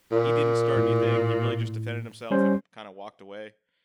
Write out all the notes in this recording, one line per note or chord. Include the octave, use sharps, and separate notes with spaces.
A#2
A2
G3 C#4 C5